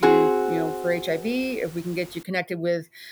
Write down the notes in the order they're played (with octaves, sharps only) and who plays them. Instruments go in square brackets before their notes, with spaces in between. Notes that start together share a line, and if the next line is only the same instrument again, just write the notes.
[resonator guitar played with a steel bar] C4 F#4 G#4